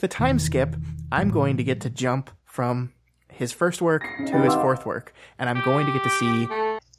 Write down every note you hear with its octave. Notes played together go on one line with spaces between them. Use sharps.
E1 D#3 E3
A2 E3 G3
A#6 C7
C#3 D#4
G#1 D#4 G4 B4 G5 A6
D#5 F5 F#5 C6 D6 E6
G4
A3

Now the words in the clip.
the time skip, I'm going to get to jump from his first work to his fourth work, and I'm going to get to see